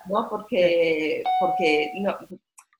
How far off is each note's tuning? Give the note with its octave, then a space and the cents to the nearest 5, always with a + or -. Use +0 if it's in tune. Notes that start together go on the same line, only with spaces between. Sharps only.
F#5 +5